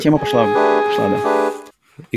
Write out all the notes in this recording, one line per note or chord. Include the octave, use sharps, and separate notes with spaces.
G#4
A3 D4 G4 B4
A3 D4 G4 B4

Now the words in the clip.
тема пошла, пошла, да. И,